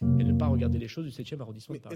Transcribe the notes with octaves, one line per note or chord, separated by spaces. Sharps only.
F2 C3 F#3 A#3